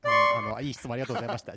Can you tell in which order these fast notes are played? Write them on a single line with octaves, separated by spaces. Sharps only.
D5 C6 C#6